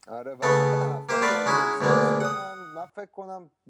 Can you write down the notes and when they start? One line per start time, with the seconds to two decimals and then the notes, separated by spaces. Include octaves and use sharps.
0.42 C#3 A3 B3 A4
1.09 A#3 G4 C5
1.22 A3 B3 F4 B4 D5 F5
1.46 G#3 C#4 D#4 E4 F#4
1.81 D2 B2 D3 G#3 A#3
2.20 F#5 D#6